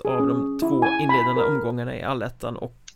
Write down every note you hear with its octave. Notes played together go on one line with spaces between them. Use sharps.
G#4
C#4
E4
G#5
B5
A#4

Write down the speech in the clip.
av de två inledande omgångarna i allettan och